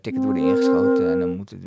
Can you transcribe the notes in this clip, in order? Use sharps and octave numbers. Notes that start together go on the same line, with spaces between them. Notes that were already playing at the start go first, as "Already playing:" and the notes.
C4
A#4